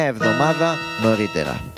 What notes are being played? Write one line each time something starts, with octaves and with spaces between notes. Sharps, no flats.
E3 D#5 E5 A#5 D#6 F#6 A#6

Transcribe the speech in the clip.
εβδομάδα νωρίτερα.